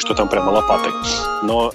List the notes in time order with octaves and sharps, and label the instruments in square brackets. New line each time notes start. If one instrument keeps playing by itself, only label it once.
[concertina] A#3 D#6
C#4 F6
D#6
G#4
D#6
A#3 C#6
D#6
A#3
F6
G#4
F6